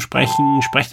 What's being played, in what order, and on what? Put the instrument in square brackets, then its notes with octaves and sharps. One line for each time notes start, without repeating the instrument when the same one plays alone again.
[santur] G5 A5 B5 C6